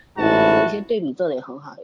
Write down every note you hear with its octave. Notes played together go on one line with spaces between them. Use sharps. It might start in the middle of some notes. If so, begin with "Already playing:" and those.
A1 G#2 E4 F#4 A5